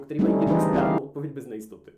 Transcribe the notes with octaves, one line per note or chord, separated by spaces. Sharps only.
G3 A3 C4 C#4 D#4 E4
E3 D4 D#4 G#4 B4 C5
C4 E4 G4 F5